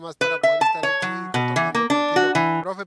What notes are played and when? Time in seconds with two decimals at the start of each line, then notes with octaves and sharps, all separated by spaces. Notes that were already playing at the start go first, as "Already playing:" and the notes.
0.21 B4
0.43 E5
0.61 A5
0.83 C#5
1.02 F#3
1.34 B2
1.56 E3
1.75 A#3
1.90 D4
2.16 F#4
2.35 E3